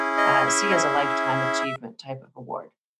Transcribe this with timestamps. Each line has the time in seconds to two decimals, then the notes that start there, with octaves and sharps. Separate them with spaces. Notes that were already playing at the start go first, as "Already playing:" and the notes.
Already playing: C#4 E4 G#4
0.17 D#5
0.47 E5
0.71 D#5
0.76 E5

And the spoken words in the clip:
uh, see as a lifetime achievement type of award.